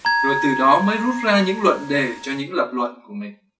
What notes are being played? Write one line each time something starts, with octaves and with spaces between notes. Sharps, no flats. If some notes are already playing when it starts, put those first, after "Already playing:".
A#5 G#6